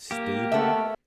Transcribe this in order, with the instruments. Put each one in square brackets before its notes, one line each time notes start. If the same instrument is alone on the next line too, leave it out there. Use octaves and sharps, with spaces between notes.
[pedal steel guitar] A#3 G4
[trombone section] A3 [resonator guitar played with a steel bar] B3 E5